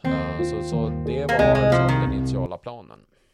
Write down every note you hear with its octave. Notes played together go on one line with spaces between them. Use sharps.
D#2 C4
F4
D#2
G#4
A#3
C2 G#3
G#3
C2 F3
D#3
C2